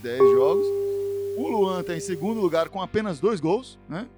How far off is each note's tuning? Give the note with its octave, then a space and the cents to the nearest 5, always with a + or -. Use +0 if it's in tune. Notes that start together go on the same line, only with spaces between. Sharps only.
G4 +30